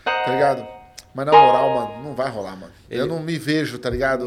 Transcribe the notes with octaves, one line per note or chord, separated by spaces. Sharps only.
C5 D#5 F#5 A#5
A#4 D#5 G#5 C6